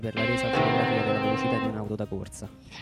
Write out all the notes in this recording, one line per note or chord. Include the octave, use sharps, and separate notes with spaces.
C4
C3 D#3 B3